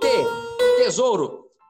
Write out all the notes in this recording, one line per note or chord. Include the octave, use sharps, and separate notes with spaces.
A#4
B4